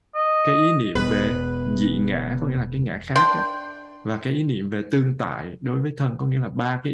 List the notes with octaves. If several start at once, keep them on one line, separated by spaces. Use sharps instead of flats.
D#5
E1 E2 B3 B4
D4 G5 C6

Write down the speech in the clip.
cái ý niệm về dị ngã có nghĩa là cái ngã khác đó, và cái ý niệm về tương tại đối với thân có nghĩa là ba cái